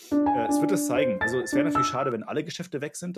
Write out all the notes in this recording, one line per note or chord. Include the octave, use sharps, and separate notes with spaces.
D4
G#5
D4
C5
A6
D4
E6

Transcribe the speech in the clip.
es wird es zeigen. Also es wäre natürlich schade, wenn alle Geschäfte weg sind.